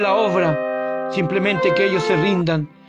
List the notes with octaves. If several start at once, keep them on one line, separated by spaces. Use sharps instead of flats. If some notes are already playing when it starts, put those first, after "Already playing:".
Already playing: C4 G4 D#5
A#3 F4 C5
A4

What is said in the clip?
la obra, simplemente que ellos se rindan,